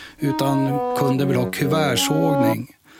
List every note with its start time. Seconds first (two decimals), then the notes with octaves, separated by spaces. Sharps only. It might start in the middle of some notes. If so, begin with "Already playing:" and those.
0.21 D#4
0.65 B3
1.08 F#2
1.52 F#2
1.95 C#4
2.39 E4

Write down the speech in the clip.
utan kunden vill ha kuvertsågning.